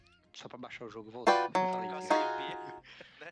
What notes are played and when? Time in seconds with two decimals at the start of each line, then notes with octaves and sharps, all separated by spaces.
1.27 F4 F#4 B4 D5 G5
1.55 F#3
2.10 D#4 F4 F#4 G#4